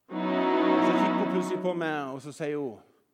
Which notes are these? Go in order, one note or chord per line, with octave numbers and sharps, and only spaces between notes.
F#3 B3 C#4 D#4 E4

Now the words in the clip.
Og Så kikker hun plutselig på meg og så sier hun,